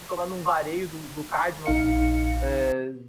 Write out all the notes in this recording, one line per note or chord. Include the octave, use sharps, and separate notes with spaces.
A#1 D#4 F5 C#7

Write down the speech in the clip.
ter tomado um vareio do, do Cardinals é,